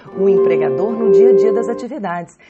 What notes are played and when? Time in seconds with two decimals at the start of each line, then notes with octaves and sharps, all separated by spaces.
0.07 A#2 G3 D5
0.37 C5
0.48 D5
0.69 D5
0.89 G2 D#3 G3 C5